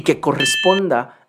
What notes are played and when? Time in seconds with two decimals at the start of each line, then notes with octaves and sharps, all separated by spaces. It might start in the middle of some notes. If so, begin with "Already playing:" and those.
0.40 A6 E7 G7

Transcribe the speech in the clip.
que corresponda